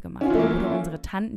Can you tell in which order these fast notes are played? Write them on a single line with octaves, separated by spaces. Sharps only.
C#4 F4 E3 A3 A#3